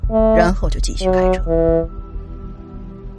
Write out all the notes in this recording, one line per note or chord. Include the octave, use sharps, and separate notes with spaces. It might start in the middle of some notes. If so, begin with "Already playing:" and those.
A3
F#3
E3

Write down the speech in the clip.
然后就继续开车。